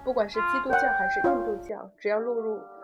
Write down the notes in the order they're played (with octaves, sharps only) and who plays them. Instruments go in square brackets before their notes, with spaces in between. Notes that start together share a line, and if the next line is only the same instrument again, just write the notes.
[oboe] F4
[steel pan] A#4 C#5 F#5 [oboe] G5
[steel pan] F4 C#5 F5